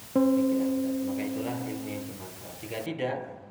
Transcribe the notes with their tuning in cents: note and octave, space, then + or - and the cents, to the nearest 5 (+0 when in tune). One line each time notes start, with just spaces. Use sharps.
C4 +40 C5 -20